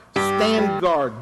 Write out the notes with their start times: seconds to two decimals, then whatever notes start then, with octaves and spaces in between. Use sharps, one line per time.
0.16 G2 G4
0.58 G3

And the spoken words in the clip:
Stand guard.